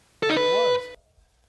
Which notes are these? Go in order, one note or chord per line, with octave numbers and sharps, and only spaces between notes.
A4
D#4
B4